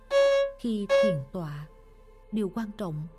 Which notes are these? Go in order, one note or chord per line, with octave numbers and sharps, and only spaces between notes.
C#5
C#5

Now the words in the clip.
Khi thiền tọa, điều quan trọng